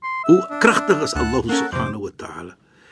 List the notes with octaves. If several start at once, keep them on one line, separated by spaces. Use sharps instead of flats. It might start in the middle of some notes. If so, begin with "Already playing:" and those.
C6
E5
D4 E5
D2 F#5 A5 F#6
A#3 C#4 A4 A#4 F#5
F2 C3 C5 D6